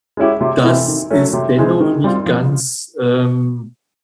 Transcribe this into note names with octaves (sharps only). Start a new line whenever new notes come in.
G#3 C#4 E4 G4
C3
E3 A3 C4 E4
D#3
F#3 A3 C#4
C3
E3 G#3 C4
D#3
G3 C4 F4
F3